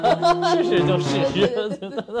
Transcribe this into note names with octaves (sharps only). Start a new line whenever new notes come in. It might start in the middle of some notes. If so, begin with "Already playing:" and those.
Already playing: E3
F4
D3
C#3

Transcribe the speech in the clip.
试试就试试，